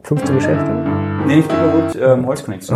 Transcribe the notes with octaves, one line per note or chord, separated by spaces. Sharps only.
C4
G2 D3 C#4
D4
D#4
F#2 D3 E4
G2 D3
G#2 D#3
F#2 D#3 E4